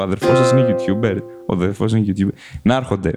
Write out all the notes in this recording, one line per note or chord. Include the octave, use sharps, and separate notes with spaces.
C4 F4 G4 D#5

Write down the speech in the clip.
αδερφός σας είναι YouTuber. Ο αδερφός είναι YouTuber. Να έρχονται